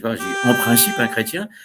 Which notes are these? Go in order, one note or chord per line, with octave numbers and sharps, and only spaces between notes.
G4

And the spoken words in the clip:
pas, en principe, un chrétien